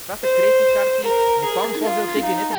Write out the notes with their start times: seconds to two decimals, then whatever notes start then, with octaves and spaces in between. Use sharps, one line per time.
0.23 C5
1.03 A#4
1.44 G#4
1.84 F4
2.24 D#4